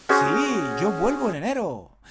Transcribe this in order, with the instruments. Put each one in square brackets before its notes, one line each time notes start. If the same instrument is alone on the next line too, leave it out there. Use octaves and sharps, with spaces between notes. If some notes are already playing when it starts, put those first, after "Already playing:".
[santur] C#4 F#4 G#4 C5